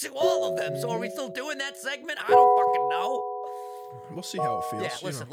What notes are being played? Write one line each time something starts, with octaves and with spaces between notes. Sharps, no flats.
F#4 C#5 E5
G#4 B4 F#5 B5
A#4 D#5 F#5 C#6